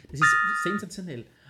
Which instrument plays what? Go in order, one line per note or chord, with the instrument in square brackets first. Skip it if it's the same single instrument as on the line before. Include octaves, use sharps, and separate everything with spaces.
[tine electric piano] D#6 F6 A6 A#6